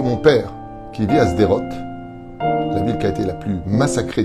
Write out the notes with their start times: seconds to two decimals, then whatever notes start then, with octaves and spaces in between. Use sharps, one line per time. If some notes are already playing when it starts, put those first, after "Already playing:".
Already playing: A2 A3 D4 G5
1.09 A#2 F3 C4 F5
2.40 D#3 A#3 D4 F5
3.72 C3 F3 C4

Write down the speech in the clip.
mon père, qui vit à Sderot, la ville qui a été la plus massacrée